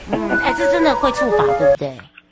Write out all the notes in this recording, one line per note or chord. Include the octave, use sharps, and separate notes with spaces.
E4
F#6
A#5
C#5
B4
A#5
D6
D5
G#4
F5
C#5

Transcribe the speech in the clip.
嗯，哎，这真的会触法，对不对？